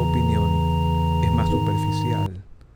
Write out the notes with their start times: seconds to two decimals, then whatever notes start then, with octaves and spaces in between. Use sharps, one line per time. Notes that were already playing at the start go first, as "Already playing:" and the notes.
Already playing: E2 C#3 E3 A#5
1.52 G#2 D#3